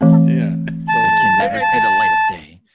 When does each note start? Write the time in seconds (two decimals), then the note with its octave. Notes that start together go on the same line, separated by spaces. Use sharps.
0.01 E3 A3 C4
0.89 A5
1.40 F5
1.62 A5